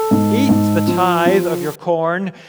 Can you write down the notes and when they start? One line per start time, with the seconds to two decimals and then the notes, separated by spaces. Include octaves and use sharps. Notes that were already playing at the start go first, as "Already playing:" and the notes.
Already playing: A4
0.11 G#2
0.49 G#2
0.88 F3
1.26 F3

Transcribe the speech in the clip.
Eat the tithe of your corn,